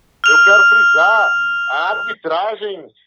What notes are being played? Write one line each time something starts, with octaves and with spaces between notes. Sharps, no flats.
F6 F7